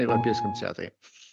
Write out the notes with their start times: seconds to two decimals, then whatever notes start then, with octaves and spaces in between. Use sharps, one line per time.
0.09 A#2 G#5